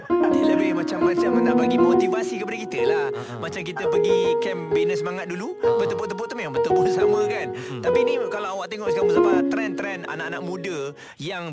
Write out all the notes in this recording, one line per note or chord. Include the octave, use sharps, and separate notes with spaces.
F4
D#4
C#4
D#4
F4
F4
B3
A#3
B3
B3
F4
F#4
A#4
G#4
A#4
G#4
A#4
A#4
G#4
A#4
A#4
F#4
G#4
B4
A#4
A#4
G#4
F4
C#4